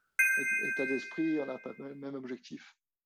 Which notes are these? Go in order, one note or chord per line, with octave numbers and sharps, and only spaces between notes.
G6 C7 D#7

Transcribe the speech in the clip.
euh, état d'esprit on n'a pas le même objectif.